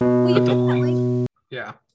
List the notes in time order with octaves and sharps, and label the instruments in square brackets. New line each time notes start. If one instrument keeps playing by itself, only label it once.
[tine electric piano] B2